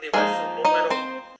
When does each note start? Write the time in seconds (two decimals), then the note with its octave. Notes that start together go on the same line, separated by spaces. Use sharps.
0.14 F3 G#3 A#3 D#4 G#4
0.65 D#4 D#5
0.90 C4 C5